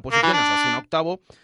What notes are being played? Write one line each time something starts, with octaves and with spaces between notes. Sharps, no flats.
A#3
E3
D4